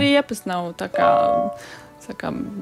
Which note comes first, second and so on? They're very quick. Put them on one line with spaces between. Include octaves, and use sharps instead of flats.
D5 F5 C#6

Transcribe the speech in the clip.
riepas nav tā kā. tā Kā,